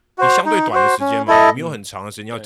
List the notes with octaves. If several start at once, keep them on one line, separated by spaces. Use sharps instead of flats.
F#4 C5
D#4
F#4 C5
C#4
E4 A4 D#5